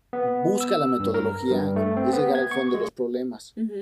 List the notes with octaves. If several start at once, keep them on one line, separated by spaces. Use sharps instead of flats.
B3
E6
G2
A#4
G2
A3
C4
B3
G#6
C#6
G#3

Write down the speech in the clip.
busca la metodología es llegar al fondo de los problemas.